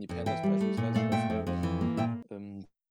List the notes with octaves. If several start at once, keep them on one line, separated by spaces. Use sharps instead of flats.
F2
E3 E5 G5
G3
A3
A#2
A3 D5 F5
A#2 E5 G5
F2
F2
E3
A#3
A#2 E5 G5